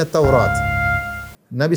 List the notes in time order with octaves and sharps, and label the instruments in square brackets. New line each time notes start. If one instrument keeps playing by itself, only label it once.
[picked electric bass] F#1 C#2 G#2 [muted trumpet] F5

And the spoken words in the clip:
at-Taurat. Nabi